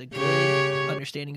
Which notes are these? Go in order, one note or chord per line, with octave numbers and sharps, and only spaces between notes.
C#3 G4 C#5